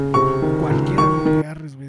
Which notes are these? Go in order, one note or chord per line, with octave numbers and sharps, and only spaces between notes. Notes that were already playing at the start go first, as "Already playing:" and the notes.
Already playing: C#3
C3 C#6
D#3
C#2
D#3 C#6
D#3